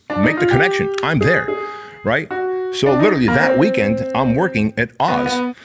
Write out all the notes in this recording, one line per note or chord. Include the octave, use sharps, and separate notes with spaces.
D4
D#4
F4
G4
G#4
G#4
F#4
D4
D#4
A#3
C4
B3
B3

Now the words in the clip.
make the connection. I'm there, right? So, literally, that weekend, I'm working at Oz.